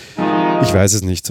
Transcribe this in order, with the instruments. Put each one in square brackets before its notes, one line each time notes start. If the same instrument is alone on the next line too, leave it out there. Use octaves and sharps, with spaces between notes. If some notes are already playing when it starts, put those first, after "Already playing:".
[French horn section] C3 D#3 G#3 D#4 [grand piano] F3